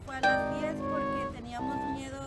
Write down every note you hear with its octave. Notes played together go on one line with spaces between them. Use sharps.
G#1 D#4 D5 G5
C#5
C2 A5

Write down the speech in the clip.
fue a las 10 porque teníamos miedo